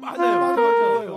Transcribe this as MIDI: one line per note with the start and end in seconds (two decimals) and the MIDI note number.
0.18 0.55 65
0.57 0.97 70